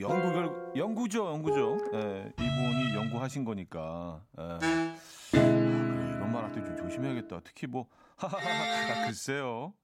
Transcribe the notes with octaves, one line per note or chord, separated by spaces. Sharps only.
F3 F#4 B4 C5 F5
G#4
F2 C#3 E5
E3
B2 D3 G#3 C4 D4 E4
A3 G4 A4 F5 A#6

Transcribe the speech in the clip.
연구 결 연구죠, 연구죠. 에, 이분이 연구하신 거니까. 에. 아, 그래요. 이런 말할때좀 조심해야겠다. 특히 뭐 하하하 아, 글쎄요.